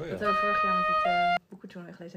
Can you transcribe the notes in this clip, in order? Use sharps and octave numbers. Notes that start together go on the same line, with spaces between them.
D#5
F5